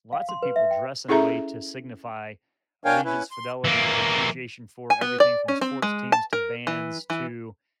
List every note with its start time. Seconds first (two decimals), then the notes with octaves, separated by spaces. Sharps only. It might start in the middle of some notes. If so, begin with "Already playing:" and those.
0.13 F5
0.29 C6
0.43 B4
0.56 E5
0.71 G5
1.09 C#4 E4 G#4 A4 E5 A#5
2.85 D4 A#4 C#5 F5 G5 G#5
3.05 C#4 E4 B4
3.31 C6
3.65 E3 A#3
4.90 G#5
5.01 B3
5.20 D5
5.48 C#4
5.61 C4
5.82 G#3
6.12 A5
6.33 A#4
6.67 E3
7.10 E3